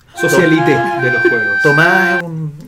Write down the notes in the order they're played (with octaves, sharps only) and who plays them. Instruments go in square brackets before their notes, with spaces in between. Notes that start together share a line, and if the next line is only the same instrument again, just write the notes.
[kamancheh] F4 [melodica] G5
[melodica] G#5
G5
[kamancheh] F4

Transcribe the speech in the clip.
Socialité de los juegos. Tomás es un,